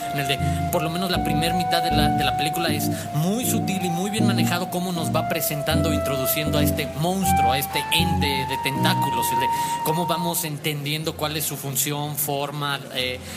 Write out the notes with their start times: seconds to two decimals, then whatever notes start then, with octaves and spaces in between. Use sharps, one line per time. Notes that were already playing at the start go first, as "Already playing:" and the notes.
Already playing: F5
0.38 F2 C#3 E3
1.14 B1 A2 F3 A3 D4 F#5
1.91 B1 A2 F3 A3 D4
2.67 G#2 E3 A3 D4 F4 F#5
2.79 F5
2.92 E5
3.04 F5
3.35 F#5
3.43 G#2 E3 A3 D4 F4 F5
3.61 F#5
3.81 G5
3.99 F#5
4.18 A#2 F#3 A#3 D#4 F#5
4.37 G5
4.44 F#5
4.69 F5
4.94 A#2 F#3 A#3 D#4 F5
5.14 F5
5.33 E5
5.51 E5
5.70 F2 D3 G3 B3 D4 E5
6.46 F2 D3 G3 B3 D4
7.22 F2 C#3 F#3 G5
7.73 A5
7.99 F2 C#3 F#3 G#5
8.20 G#5
8.24 A5
8.50 A#5
8.75 B2 F#3 B3 D#4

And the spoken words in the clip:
En el de, por lo menos la primera mitad de la, de la película es muy sutil y muy bien manejado cómo nos va presentando, introduciendo a este monstruo, a este ente de tentáculos, el de cómo vamos entendiendo cuál es su función, forma, eh,